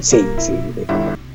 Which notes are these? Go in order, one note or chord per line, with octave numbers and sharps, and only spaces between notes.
A#3
E4
G1 G2 D3 E4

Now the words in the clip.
Sí, sí, le dijo.